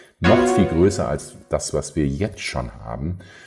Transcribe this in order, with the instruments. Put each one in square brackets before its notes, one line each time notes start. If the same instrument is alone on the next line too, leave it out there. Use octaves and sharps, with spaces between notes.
[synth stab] B3 F4 F#4 C#5